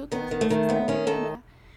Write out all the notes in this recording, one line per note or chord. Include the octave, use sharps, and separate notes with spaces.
D#3 B3
D#3
A3
D#3
D#2 B3
D#3 C#4
D#3 A4